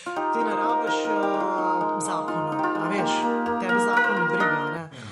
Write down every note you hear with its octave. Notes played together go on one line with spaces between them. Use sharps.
F4
D#4 G4
A#4
D#4
C5
D#4
A#4
D#4 A#4
A#4
D#4
G4
G#3
F4
D#4
G#3
G#3
D#4 F4
D#4
F4 G4
G#3
A#3 G4
A#3
A#3
A#3 A#4
A#3 A#4
C5
F4
D4 D#5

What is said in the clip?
Ti narabaš uh, zakona, a veš, tebe zakon ne briga. Ne?